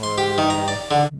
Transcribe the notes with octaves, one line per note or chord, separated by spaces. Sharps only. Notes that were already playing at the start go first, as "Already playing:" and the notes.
C6
G4
D#3
A#5
D5
D3